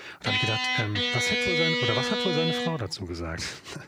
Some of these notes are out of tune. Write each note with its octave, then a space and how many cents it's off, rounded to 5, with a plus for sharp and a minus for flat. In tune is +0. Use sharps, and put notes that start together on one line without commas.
B3 +45
B3 -20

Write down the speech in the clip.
da habe ich gedacht, ähm, was hätte wohl sein oder was hat wohl seine Frau dazu gesagt?